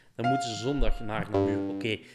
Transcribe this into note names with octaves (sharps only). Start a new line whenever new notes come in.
F5
G2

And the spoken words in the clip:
dan moeten ze zondag naar Namur. Oké,